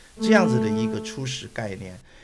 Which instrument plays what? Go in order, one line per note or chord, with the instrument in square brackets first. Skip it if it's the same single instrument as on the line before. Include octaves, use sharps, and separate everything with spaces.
[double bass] A3